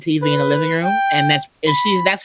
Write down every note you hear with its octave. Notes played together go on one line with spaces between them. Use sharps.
B4
G5
B5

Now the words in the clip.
TV in the living room, and that's and she's that's